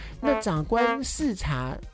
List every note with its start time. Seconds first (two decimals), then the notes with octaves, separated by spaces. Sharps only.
0.24 A3
0.76 A#3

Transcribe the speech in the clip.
那长官视察